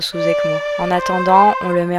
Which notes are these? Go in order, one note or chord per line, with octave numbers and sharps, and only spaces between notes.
D5
C5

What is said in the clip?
sous ECMO. En attendant, on le met